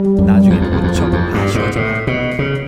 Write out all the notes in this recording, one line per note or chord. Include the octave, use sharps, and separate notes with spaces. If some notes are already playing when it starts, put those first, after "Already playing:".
Already playing: G3
F#2
E2 F3
F2
E2
F2
E2
F2
G2
G#2
A2
B2
C#3